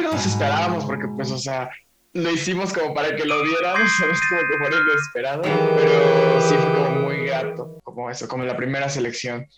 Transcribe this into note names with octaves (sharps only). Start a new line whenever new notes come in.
G#2 B2
D6 D#6 D7 D#7
C6 D6 G6 G#6 A#6 C7
G6 A6 A#6 D#7
F6
D#3 E3 F#3 G4 G#4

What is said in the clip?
no nos esperábamos porque pues, o sea, lo hicimos como para que lo vieran, o sea, es como que fuera inesperado, pero sí fue como muy grato, como eso, como la primera selección.